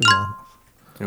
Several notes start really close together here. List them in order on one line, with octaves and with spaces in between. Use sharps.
F7 F6 C6 G#6